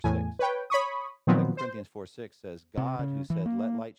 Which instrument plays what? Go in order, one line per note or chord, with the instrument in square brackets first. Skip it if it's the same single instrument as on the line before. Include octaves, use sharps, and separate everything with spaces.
[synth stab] E2 A2 G#5
B4 C#5 G5
C#5 B5 C#6 D#6
A#2 D#3 F3 F#3 B3 C4
C5
[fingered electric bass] C3
C#3
E3
A#3